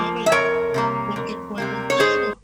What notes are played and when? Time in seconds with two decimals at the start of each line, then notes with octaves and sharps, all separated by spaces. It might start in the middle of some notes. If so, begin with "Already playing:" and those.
Already playing: F3 A#3
0.26 E5
0.32 F2 A#4 C#5
0.74 C3 G3 A#3
1.16 F2
1.58 C3 G3 A#3
1.90 C#5
2.00 G#2 G#4 C5